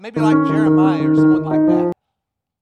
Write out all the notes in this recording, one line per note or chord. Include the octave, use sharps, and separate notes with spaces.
D#3
C#4
D#3
D#3
C#4
D#3
D#3
D#3
D#4
F3